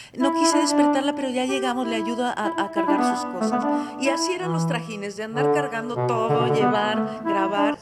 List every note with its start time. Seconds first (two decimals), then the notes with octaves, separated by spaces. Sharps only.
0.21 E4
0.42 E4
0.52 D4
0.68 D4
1.49 G4
1.81 E4
2.44 E4
2.76 E4
2.88 D4
2.98 B3
3.41 A3
3.52 B3
3.62 D4
4.06 E4
4.38 E3
5.33 D3
5.96 B2
6.29 D3
6.39 B2
6.50 D3
6.60 B3
6.93 A3
7.25 E4
7.57 D4